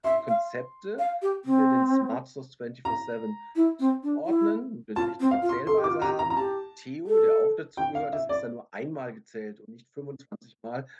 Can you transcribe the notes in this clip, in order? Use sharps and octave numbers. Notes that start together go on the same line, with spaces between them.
E5 C6
F5
F5
G4
C4
A#5
E4
C4
D4
E4
F4 A5
C4
F5
F4
C6
A4 C6
G4
D6
F4
G4 A#5
A#5
A#5
G4 A5
A4
G5
F5
E5
D5